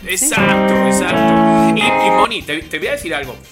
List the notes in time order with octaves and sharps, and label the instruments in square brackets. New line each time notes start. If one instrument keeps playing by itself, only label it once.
[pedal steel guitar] G3 C4 D#4
E3 A3 C#4
C4 D#4 G#4